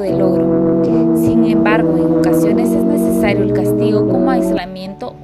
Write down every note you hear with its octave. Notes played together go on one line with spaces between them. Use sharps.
C#3 F#3 B3 E4
E3 A#3 E4
E3 B3 D#4
F#3 A#3 E4
B2 G#3 D#4
F#3 C#4 E4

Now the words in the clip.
de logro. Sin embargo, en ocasiones es necesario el castigo como aislamiento